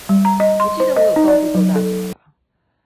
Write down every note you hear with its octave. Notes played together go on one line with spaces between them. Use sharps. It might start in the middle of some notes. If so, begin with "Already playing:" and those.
G3
A#5
D#5
C6
C5
D#5
D#4
D5
F#3
A4